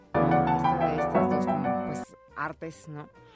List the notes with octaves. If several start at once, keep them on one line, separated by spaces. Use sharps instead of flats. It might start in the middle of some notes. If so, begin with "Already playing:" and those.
D2 C#3 E3 B3 D5
D5 F#5
F#5 A5
G5 B5
E5 G5
D5 F#5
G2 F#3 B3 C#5 E5
D5 F#5
E5 G5
D5 F#5